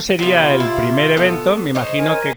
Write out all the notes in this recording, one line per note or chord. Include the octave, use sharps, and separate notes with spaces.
C3 F#3 B3 F4
E4
B3 A4
D#4 C5 C#5
A#4 G#5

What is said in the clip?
sería el primer evento. Me imagino que